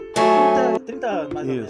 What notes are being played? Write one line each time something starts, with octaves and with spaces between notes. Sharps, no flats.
F#3 A3 G#5